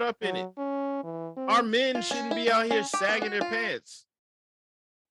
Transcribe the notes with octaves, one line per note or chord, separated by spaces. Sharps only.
F#3
C#4
E3
C4
F4
C#4
E4
A3
C#4
G4
B3
F#4
F4